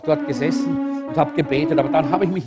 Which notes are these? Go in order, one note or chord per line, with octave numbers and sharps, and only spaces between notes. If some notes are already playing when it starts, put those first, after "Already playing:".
D#4
D4
C#4
B3
C#4
C#4
D#4
D4
C#4
D#4
E4
D#4
D4
C#4
D4
E4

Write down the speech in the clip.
dort gesessen und habe gebetet, aber dann habe ich mich